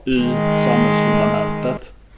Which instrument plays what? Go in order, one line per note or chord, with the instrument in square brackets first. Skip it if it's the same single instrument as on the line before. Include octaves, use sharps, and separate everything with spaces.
[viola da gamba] D#3 G#3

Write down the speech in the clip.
Y, samhällsfundamentet.